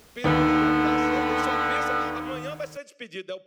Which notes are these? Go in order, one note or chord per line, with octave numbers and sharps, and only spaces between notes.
D#2 D3 D#3 B3